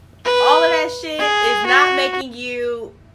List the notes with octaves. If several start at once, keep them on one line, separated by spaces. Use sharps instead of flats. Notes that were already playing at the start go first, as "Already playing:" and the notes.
B4
G#4
F#4